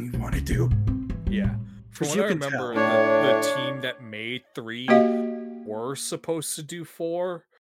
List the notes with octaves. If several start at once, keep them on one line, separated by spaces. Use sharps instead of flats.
A#1
C#2
B2
G#2
C4
E3
G3
A2
A2 D4 C#5
A#3 F#4 G4 D#5 F5